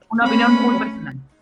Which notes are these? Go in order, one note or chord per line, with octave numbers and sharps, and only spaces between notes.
A3 C4 C#4 B4 B5